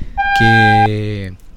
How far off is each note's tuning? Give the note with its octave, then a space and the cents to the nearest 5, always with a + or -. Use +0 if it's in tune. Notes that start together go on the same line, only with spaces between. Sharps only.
G5 +30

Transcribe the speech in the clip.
que